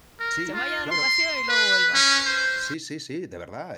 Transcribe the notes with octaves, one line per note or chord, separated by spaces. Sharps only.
A#4
F4
C6
B4
C#4
C5